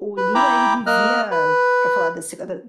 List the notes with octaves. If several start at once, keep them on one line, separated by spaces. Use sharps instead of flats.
B4
E4 G5 A#5 B5 D6
A#3 D#5 F6 F#6
B4